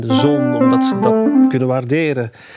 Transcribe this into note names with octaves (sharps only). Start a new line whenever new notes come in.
C4
D4
C4
G3
A3
D4
C4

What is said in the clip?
de zon, omdat ze dat kunnen waarderen.